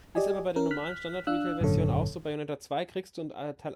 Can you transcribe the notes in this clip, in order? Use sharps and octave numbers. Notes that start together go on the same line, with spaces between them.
G4 D5 D#5 G#5
C#4 A#4
F6 F#6 B6
D4 F5 E6 F#6
G#1 F#2 A#2 D3 A4 C#5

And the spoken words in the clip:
Ist aber bei der normalen Standard-Retail-Version auch so, Bayonetta 2 kriegst du und äh, Teil